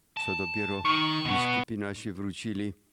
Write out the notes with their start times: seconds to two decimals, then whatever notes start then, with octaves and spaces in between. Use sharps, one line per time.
0.17 A5
0.85 D#3 C#6
1.25 B2 B3